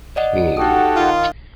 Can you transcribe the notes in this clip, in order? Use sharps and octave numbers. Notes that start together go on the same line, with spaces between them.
D5 D#5 F#5
D#4 F#4 G4 A4 D#6
D#3 F4